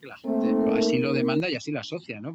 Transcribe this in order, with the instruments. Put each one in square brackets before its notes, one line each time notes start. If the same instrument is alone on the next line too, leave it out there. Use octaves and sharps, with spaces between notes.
[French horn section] A3 C4 [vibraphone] A#3
[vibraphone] D#4
A#4